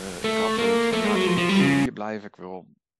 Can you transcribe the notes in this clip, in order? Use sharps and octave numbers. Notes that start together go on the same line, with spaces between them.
A3
A#3
A3
G#3
F#3
F3
F3
G3
C#3